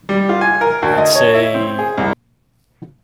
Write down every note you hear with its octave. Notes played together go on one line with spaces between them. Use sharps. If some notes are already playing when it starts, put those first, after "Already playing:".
G3
F4
G#5
A#4
D2
D#5
C#5
E4
C4
G#4
C2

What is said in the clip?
I'd say